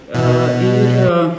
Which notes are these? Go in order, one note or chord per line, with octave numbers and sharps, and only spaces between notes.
B2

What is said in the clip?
ir